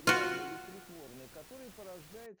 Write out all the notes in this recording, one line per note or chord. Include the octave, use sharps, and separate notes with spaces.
F4 F#4